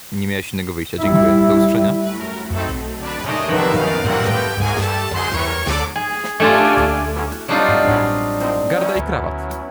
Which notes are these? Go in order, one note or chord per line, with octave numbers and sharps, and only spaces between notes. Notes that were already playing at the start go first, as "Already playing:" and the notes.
G3 E4
G#3 A3 D#4 G4 A#4 C5
F2 D#3 F#3 G3 B3
D#4 G4
F#2 D5
A#2 G3 C4
B4 D#5 G5
G#4
A3 C#4 D4 F4 G4 G#5
F#3 G3 C4 D4 D#4 F4